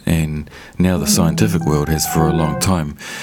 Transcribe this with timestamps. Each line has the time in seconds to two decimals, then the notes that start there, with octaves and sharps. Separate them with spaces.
0.97 G#3
1.13 E3
1.61 G5
2.05 F#5
2.18 F3
2.38 C5
2.53 C2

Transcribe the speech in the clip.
And now the scientific world has, for a long time,